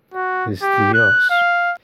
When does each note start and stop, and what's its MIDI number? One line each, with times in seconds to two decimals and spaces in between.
0.14 0.46 66
0.62 0.91 67
0.94 1.28 90
1.30 1.74 77